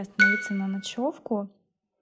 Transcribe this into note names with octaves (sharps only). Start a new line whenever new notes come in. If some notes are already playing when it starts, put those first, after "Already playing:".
F#6 C#7